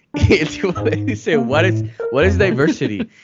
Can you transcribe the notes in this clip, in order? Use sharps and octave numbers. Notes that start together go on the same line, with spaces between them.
D4
G#2
A#3
A2
A#4
F2
B2